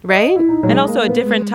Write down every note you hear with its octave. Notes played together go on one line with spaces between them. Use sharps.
D#5
E4
D#4
F#3
G#3
A#3
B3